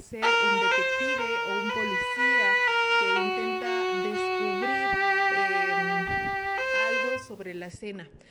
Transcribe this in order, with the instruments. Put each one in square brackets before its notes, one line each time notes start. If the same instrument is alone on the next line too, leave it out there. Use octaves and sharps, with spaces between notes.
[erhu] A#4
C5
A#4
B4
B4
A#4
F#4
F#4
F#4
G4
G4
C5